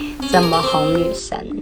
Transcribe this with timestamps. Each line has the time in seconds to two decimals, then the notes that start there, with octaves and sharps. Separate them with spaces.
0.22 C#4
0.33 G#4
0.43 A#4
0.53 G4
0.63 C4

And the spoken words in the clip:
怎么哄女神。